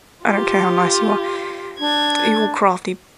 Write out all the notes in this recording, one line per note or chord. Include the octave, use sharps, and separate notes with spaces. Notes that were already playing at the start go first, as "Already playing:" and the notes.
F4 G4
D4 G#6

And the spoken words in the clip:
I don't care how nice you are. You're all crafty,